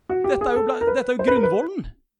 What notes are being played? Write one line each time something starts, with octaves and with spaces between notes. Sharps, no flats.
F#4
G4
G#4
A4
A#4
B4
C5
B4
A#4
B4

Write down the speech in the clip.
Dette er jo, dette er jo grunnvollen.